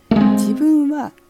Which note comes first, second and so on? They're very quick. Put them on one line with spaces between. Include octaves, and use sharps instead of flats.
A3 G#3 C4